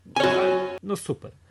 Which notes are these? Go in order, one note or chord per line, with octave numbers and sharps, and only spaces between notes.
F#4 C#5 G#5